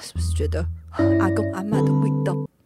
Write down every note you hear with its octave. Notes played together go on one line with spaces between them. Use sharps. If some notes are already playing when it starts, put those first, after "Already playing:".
E2
G2 C#4 E4 D5 A#6
D3 G3 C4 A4 B4